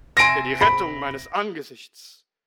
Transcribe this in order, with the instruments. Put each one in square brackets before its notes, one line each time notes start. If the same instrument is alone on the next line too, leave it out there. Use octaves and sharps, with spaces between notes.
[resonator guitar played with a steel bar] C3 C4 G#5 [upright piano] A#6 D7
[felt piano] B5